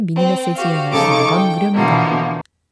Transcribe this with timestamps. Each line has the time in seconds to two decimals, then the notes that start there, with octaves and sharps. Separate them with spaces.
0.16 C4
0.56 F#4 G4 F5
0.91 C#3 F3 D#4 A4 C#6 D6
1.34 G5
1.73 B2 D3 E3 F3 A#3 B3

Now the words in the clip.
미니 메시지 이용하시는 건 무료입니다.